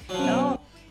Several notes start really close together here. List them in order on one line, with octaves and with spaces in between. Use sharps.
F#3 F3 F#2 B2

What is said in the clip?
然后